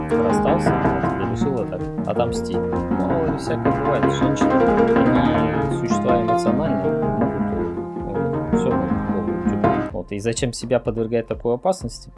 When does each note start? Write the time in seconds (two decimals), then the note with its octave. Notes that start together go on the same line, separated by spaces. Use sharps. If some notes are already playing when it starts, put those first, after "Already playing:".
Already playing: D#2
0.10 D#3 A#3
0.30 D#3 G#3
0.47 D#2
0.66 C2
0.85 C2
1.03 C2 F4
1.22 A#2
1.41 F#3
1.60 D#3
1.79 D#3
1.98 F#2
2.15 F2 A#3
2.34 F2 A#3
2.54 F2 A#3
2.72 F2 C4
2.91 F#3 C#4
3.10 C2
3.28 C2
3.47 A#2
3.65 C#2 F4
3.84 C#3 F4
4.03 C#2 F4
4.21 C#2 D#4
4.41 C#2 D#4
4.50 C4
4.60 F3 A#3
4.68 G#3
4.77 C#2 A#3
4.87 A#3
4.96 C#2 C4
5.06 D#4
5.15 D#2 C#4
5.25 D#4
5.34 D#2
5.53 C#3
5.71 F3
5.90 G#2 F4
6.08 F3 F4
6.28 F3 F4
6.46 G#2 D#4
6.65 C3 C#4
6.84 D#3 A#3
7.02 C3 G#3
7.21 C#2
7.39 G#2
7.59 F3
7.77 F3
7.96 F3
8.14 C#3 A#3
8.33 D#2 D#4
8.52 F#3 A#3
8.71 D#2 C4
8.90 G#2
9.08 G#2
9.27 F3
9.45 G#2
9.64 C2 F4
9.74 D#4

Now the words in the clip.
расстался, она тебе решила так отомстить. Мало ли всякое бывает. Женщины, они существа эмоциональные, могут, э, у них все может в голову тюкнуть. Вот, и зачем себя подвергать такой опасности?